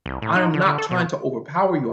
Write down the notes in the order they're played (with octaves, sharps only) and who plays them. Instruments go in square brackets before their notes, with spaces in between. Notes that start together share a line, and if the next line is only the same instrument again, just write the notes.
[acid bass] C2
A2
D#4
D3
D3
A4
B2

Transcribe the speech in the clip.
I am not trying to overpower you.